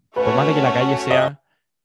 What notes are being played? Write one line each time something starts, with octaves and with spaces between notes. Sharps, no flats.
A3 C#4 F#4 B4 C#5
D#5